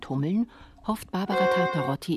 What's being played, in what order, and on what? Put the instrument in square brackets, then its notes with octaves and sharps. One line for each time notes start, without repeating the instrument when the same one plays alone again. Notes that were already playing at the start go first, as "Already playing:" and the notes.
[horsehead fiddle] F#4 C5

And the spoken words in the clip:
tummeln, hofft Barbara Tartarotti